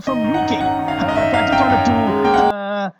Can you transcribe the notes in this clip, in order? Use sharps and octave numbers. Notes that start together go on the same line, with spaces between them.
D#3 D#5
D#3
F#5
F#2
F#2 F#5
D#3
F5
F#2
D#5
D#3 E5
F#2 F5
F#2 G5
F#2
F#2
G#3
A#3 G5
F#5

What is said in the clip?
from UK. Uh, so I just wanted to uh,